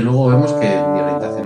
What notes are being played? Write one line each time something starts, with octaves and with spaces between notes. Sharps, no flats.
B2
D3
A2